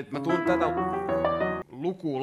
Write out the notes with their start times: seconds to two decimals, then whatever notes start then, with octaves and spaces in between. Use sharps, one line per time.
0.14 C#3
0.29 E4
0.45 E2 E4
0.61 F4
0.77 F#3 F#4
0.93 G4
1.08 E2 C#5
1.25 D5
1.40 F#3 D#5